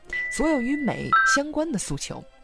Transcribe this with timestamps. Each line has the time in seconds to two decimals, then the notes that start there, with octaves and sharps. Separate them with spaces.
0.13 B6
1.13 E6 G6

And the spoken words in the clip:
所有与美相关的诉求，